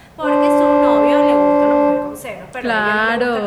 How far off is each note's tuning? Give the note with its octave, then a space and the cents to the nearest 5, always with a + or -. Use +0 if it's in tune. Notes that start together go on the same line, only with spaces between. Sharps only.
D4 -15 C5 +0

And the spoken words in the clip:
porque su novio le gusta una mujer con senos, pero a ella no le Claro.